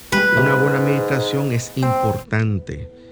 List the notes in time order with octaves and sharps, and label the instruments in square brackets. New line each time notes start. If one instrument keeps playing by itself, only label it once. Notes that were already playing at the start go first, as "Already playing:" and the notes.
[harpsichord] G3 G#3 [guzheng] B4
[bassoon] G#2 [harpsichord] C3
[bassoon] C4 [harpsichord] G5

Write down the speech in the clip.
Una buena administración es importante.